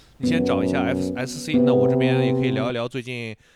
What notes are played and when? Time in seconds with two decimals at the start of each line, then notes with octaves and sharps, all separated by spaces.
0.23 F#2 B3
1.54 C3 B3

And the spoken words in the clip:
你先找一下 F S C，那我这边也可以聊一聊最近